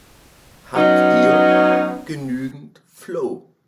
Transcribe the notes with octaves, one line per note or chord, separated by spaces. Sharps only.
F#3 B3 C#4 D#4